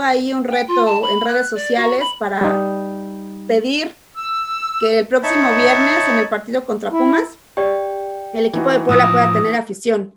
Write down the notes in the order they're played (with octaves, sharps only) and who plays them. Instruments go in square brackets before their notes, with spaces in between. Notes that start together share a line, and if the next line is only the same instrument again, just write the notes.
[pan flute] G5
F4
A5
B5
F#6
D5
F#4
B5
[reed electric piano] G3 D#4
[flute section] E6
[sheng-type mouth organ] D#4 C#5 E5 A5 B5
[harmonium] E4
[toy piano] G4 D5 [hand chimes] G5
[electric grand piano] E3 D#4 F#4
[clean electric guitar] A2 F3 [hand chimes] D#6 E6 A#6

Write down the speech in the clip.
ahí un reto en redes sociales para pedir que el próximo viernes en el partido contra Pumas, el equipo de Puebla pueda tener afición